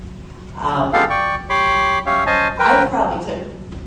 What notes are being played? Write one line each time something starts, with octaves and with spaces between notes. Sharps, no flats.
G#3 B3 F4 G4 A4 F5
D5 G5 C#6
G4 C#5 B5 C6 D6
C#4 G4 C#5 E5 F5
C#4 C5 D#5 G#5 A5
A#4 B4 G5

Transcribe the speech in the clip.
Um, I probably took